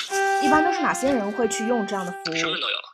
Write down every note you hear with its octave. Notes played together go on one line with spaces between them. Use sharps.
G4
G4
F4
G4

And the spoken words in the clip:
一般都是哪些人会去用这样的服务？什么人都有，